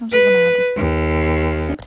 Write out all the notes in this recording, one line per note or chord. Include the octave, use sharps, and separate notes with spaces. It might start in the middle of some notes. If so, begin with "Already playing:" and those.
B4
D#2